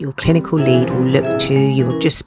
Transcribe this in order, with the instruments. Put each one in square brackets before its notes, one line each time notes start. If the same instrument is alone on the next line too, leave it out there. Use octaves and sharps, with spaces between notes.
[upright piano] G3 [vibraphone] C4
[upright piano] C3 [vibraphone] E4 G#4 E5
[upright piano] C#3
E3
F3
[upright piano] G3 [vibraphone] C4
[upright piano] C3
[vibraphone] E4 G#4 E5
[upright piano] C3
[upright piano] C#3 [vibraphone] G#3
[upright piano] E3
[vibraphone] C#4 E4 A#4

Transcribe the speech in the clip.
your clinical lead will look to. You're just